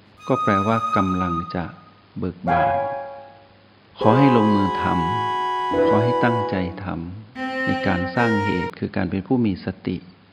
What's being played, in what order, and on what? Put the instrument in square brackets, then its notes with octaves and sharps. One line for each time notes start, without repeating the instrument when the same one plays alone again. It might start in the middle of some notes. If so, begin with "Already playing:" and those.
[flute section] D#6
[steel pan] C#5 F5 G5 G#5 B5 C#6
[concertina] F#4 G#5 B5 [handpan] G#4 C5
[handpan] D4 E4 B4
[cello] C4
A#4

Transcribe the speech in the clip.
ก็แปลว่ากำลังจะเบิกบานขอให้ลงมือทำขอให้ตั้งใจทำในการสร้างเหตุคือการเป็นผู้มีสติ